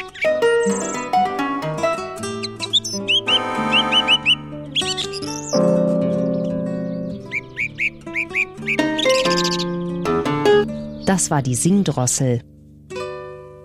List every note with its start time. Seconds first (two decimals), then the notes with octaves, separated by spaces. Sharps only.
0.24 D#5
0.42 A#4
0.69 G2
0.81 E4
0.94 B3
1.13 F#5
1.25 G4
1.39 C#4
1.62 D#3
1.83 E5
3.26 B3 C4 D#4 A4
5.53 F3 G#3 C4 C5 D5
8.79 D#4
9.05 C5
9.25 F3
10.05 E2
10.25 D3
10.45 G#4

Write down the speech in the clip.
Das war die Singdrossel.